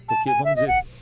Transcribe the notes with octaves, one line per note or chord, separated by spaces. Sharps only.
A5
G#5
E5
D#5
F#5